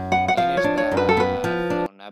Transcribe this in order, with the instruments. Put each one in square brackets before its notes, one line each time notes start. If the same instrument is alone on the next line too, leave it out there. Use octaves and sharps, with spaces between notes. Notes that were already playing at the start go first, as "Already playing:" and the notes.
Already playing: [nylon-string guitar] F#2
[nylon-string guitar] B3 [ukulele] F#5
[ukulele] F#5
[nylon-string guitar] F3 [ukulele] F5
[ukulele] C#5
[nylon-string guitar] D4
[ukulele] C#5
[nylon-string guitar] F#2
[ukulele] B4
A4
[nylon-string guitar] B3 [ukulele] B4
[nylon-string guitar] F3
D4